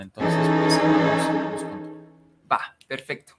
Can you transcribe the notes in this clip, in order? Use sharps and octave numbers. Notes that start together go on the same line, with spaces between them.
E3 C#4 D#4 G#4 A4